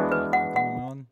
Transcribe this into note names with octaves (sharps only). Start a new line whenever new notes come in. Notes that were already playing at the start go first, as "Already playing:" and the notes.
Already playing: E3 G#3 B3 D4 F#4
B4
F#5
F#5